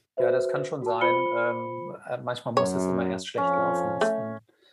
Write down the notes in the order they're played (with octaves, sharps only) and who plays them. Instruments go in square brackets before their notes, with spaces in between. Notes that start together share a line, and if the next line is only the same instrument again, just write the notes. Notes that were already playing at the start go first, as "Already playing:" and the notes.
[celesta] F#4 B4 C5 E5
F#4 A5
F4 C5 B5 C#7 G7
[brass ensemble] F#2 [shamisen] C#5
[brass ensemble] F2 F3 [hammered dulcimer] C#4
[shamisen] A3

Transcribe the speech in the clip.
Ja, das kann schon sein. Ähm, äh, manchmal muss es immer erst schlecht laufen, bis man